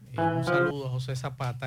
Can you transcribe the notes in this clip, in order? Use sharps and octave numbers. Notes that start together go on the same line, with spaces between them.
E3
F3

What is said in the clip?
Eh, un saludo a José Zapata.